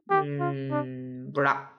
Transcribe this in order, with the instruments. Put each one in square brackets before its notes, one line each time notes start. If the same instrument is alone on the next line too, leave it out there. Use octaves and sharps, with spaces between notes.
[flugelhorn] G4
F4
D4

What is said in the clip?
嗯，不知道。